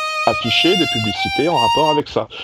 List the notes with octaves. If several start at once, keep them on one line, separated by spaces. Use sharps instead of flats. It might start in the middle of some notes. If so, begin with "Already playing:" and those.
Already playing: D#5
F5
G5
A#5